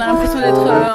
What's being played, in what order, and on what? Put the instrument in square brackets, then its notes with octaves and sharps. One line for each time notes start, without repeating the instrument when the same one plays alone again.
[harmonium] E4
C3 G#3 G5
E2 C#3 D#4 A4 A#4